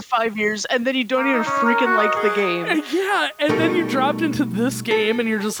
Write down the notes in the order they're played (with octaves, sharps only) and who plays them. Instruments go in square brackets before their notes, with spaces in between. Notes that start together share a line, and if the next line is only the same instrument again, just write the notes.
[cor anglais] A#3
D#4
C#4
A#4
F#4
D#5
G#4
[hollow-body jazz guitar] B2 G3 A3 D#4 A4 A#4
A4